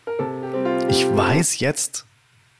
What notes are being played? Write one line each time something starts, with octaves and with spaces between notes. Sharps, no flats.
A#4
C3 A4
G4
G3 C4
F4
C3 G4
A4
G3 C4 G4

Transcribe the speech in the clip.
ich weiß jetzt,